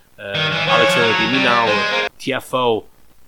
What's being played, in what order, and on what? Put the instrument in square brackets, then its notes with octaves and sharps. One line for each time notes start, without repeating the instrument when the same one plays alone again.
[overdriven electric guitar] D#3
E3
[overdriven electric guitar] F3 [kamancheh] C#5
[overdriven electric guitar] E3
F3
F#3
G3
[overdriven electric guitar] G#3 [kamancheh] C5
[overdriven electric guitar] A#3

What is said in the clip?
uh, Alexander de Minauer, Tiafoe,